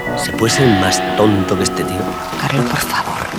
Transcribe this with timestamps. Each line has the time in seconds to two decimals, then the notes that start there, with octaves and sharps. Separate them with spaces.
0.48 F#2 F4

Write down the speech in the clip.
¿Se puede ser más tonto que este tío? Carlos, por favor.